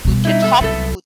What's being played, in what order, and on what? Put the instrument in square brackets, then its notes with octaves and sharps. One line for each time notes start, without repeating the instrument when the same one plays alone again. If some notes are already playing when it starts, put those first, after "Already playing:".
[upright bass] B2 G3
[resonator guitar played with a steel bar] D#4 E4
B3 A4 E5
[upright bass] C2 F#3 [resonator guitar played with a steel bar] A3 B3 A4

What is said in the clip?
بود که top بود